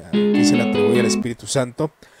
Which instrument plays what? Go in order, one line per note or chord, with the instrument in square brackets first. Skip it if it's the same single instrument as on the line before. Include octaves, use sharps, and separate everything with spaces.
[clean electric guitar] G#3 F4 G#4
D4 F#4
B3 A4 C#5
G#4 B4
G#3 F#4 A4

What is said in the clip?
Aquí se le atribuye al Espíritu Santo